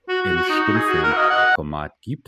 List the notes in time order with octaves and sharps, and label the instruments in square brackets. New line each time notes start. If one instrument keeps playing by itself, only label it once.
[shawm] F#4
F#4
F#4
D#4
D#4
G#4
F#4
A#4
F#5
D#5
F#5